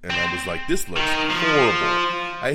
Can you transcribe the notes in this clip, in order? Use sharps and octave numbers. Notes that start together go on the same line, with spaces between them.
C4
D#3
F3